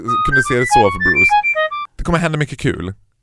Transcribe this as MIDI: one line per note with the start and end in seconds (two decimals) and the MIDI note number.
0.07 0.28 87
0.31 0.43 91
0.44 0.53 86
0.58 0.67 95
0.70 0.81 80
0.84 0.96 85
0.99 1.14 93
1.14 1.29 98
1.30 1.39 80
1.43 1.51 98
1.54 1.65 75
1.70 1.83 86